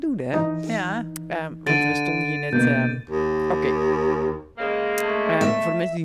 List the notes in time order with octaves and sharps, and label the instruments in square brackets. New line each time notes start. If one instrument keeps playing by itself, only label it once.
[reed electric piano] E3 D#4
[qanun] D3 [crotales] A6 D7 D#7
[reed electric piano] B2 A#3 [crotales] G6
[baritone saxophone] D#2
[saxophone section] C#3 G#3 A#3
[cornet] A3
[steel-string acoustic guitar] E5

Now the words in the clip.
doen, hè? Ja, Ehm, want we stonden hier net. ehm, Oké. Ehm, voor de mensen die